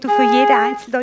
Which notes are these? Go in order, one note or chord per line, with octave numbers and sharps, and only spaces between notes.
G#4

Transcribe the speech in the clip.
du für jeden Einzelnen